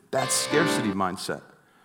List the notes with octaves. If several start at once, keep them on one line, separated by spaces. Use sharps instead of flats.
C5 D5
A2 G3 D4